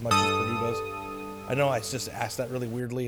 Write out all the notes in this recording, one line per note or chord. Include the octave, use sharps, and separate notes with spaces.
G2 A4 D#6